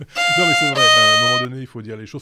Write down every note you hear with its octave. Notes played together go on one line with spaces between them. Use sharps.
F5
D#5